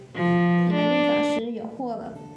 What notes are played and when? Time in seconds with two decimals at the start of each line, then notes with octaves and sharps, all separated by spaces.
0.15 F3
0.74 D4